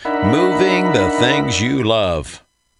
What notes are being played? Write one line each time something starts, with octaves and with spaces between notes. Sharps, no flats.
D4 D#4 A#4 E5 F#5 B5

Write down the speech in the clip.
moving the things you love.